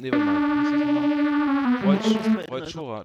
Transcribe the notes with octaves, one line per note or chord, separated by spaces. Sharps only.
D4
C#4
B3
G3
A3
A3